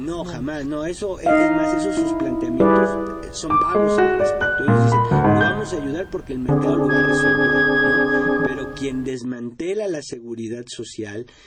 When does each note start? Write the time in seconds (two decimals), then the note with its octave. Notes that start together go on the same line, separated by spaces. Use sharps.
1.26 D#4 D#5 F5
1.97 E4
2.60 G3 E4 G#4 B4 D5
3.50 D6
3.75 G#3
3.98 F#4
4.20 D5
4.41 F#6
4.68 A#2
4.92 B5
5.11 D2
5.24 G#2
5.41 G6
6.49 D3 C4 D4 G#4
6.89 G#6